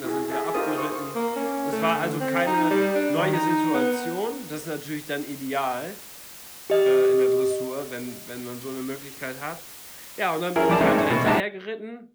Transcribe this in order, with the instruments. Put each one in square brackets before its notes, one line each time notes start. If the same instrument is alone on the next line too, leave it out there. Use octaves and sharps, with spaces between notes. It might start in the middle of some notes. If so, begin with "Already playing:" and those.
[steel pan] E4 F#4 G#4
G#4 A4 E5
D#4 F4 G4 A#4 C5 D#6
C5 C#6 D#6
[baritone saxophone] A#3
C#4
A3
D3
C4
D#4
G3
D4
D#3
D#4
B3
[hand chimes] G4 D#5
[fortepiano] C#4 E4 G#4 A#4
F2 D5 A5
G#2 C#3 A3 C4 D#4
C#4 C#5
B2
C#2 G#2 C3 D#4 F#5 A5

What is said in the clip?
Da sind wir abgeritten. Das war also keine neue Situation. Das ist natürlich dann ideal äh, in der Dressur, wenn, wenn man so eine Möglichkeit hat. Ja, und dann bin ich halt da hinterher geritten.